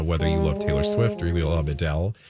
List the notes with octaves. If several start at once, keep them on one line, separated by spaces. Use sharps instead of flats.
G3
G#3
F3